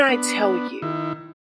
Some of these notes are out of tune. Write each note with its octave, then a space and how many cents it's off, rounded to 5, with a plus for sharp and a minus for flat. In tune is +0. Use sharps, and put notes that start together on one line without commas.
B3 +0 D4 +0
D#3 +0 E4 +25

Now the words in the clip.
I tell you